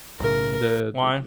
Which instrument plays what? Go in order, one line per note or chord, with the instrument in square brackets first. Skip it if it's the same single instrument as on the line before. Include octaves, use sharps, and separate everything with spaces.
[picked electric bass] B1 A2 C#3 [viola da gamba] A#4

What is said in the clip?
De, de- Ouais.